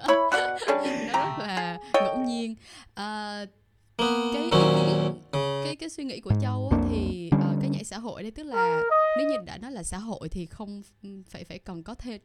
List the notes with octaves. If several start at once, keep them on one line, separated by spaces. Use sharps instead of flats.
E4 C#5 B5
B2 F#4 D5 F#5
G3 C#4 D4
A3 G4 A#5
G#4
A4 C#5 D#5 G5
A#3 B3
D#2 A#2 F#3 C4 C#4
C#3
G#2
B1 F2 A#3 D4
D3 G3 C#4
A#4
D#5